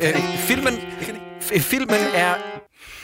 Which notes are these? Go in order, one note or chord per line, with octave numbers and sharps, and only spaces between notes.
F3 F4 F#4
G3 G#3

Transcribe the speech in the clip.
Øh. Filmen, filmen er...